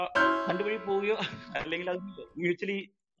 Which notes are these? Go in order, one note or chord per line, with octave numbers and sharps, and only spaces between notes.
C#4 E4 C6 F6 G6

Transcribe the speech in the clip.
രണ്ട് വഴി പോവുകയോ അല്ലെങ്കിൽ അത് മ്യൂച്വലി